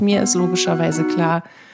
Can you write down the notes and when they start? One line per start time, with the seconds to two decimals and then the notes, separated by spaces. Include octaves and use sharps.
0.12 B3
0.39 F#4
0.65 B3 F#6
0.92 D#4 F#4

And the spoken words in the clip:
mir ist logischerweise klar,